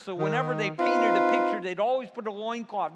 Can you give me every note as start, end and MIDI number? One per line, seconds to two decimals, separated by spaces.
0.18 0.69 51
0.79 1.58 60
0.79 1.58 63
0.79 1.58 65
0.79 1.58 71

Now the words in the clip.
So whenever they painted a picture, they'd always put a loincloth.